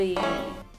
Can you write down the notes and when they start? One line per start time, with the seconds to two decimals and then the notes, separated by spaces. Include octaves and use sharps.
0.16 G3
0.20 A3
0.23 C#4